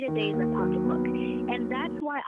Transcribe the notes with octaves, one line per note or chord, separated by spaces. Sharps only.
D#3
D#2
F#3
B3